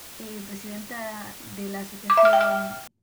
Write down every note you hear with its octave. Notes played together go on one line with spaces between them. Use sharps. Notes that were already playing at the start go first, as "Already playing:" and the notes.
D6
E5
F6
G5
F6